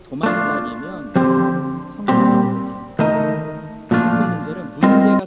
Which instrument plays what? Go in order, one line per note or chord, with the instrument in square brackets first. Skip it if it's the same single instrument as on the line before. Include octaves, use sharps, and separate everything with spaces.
[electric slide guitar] A3 D4 F4
D3 F3 C4 G4
A#2 G3 C4 G4
D#3 A3 D#4 A#4 D#5
A#2 F3 A3 D4 F4
G3 C4 F4 A#4 D#5